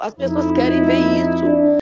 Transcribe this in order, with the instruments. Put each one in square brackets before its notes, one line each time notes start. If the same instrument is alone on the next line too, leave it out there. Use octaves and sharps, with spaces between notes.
[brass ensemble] F2 D#4 E4
[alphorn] D4